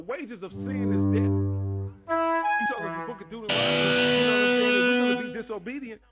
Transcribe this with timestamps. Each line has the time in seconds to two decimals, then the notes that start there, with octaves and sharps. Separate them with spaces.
0.51 G2
2.09 E4
2.43 G#5
2.80 E3
3.50 B3 D5